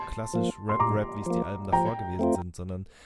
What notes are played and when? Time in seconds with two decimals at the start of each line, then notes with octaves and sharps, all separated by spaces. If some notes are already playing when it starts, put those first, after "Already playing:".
Already playing: A5 C6
0.34 F3 A#3
0.69 C6
0.80 A2 A#5 D6
1.26 F3 A#3
1.72 F3 G5 A#5
2.19 A3 C4 F4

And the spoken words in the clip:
klassisch Rap-Rap, wie es die Alben davor gewesen sind, sondern